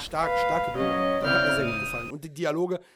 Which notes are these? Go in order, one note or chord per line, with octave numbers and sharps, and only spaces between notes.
B4 F5
F#3 C#4 D#5
C#3 C4 E4 D5 F6 G6
D#6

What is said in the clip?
stark, starke Bilder. Das hat mir sehr Mhm. gut gefallen. Und die Dialoge